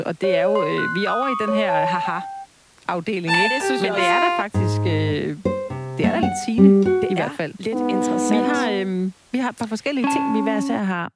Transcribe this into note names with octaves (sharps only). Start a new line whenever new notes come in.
C#5
C6
F#6
D#6
C#6
C#5
A5
G5
A5
G4
F4
G#2
C5
C3
A3
F#5
G3
F#4
G#2 B3
C#4 A5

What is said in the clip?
og det er jo, øh, vi er over i den her haha afdeling, ja, ikke? det synes Men jeg det også. er der faktisk, øh, det er der lidt sigende det i hvert fald. lidt interessant. Vi har, øh, vi har et par forskellige ting, vi hver især har,